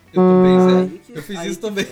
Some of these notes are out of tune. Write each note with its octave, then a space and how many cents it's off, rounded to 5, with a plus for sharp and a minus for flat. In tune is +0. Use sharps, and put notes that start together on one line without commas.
F#3 -15